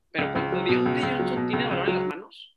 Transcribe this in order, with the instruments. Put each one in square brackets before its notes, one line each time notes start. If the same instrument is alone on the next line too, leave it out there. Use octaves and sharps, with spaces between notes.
[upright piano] C#2
C#2
F#3
B2
C#2
C#2
F#3
B2
C#2
C#2
F#3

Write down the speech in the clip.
pero cuando Deontay Johnson tiene el balón en las manos,